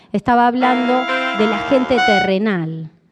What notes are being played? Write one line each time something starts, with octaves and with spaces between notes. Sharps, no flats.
D#2 F#3 A#3 E4 F5
C4
D#2
F#5